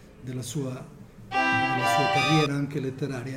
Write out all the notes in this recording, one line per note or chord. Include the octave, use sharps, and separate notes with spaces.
C4 E4 G4
G4 D5 F5 B5
D6 D#6